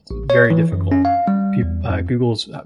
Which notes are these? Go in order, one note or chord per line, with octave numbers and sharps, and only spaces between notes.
A1
C#5
E3
F#2
C#4
F5
G3
E2
F2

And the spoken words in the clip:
It's very difficult. People, uh, Google's